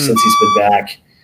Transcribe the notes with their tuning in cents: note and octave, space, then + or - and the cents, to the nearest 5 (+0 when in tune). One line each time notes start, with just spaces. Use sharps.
D6 -30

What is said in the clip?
since he's been back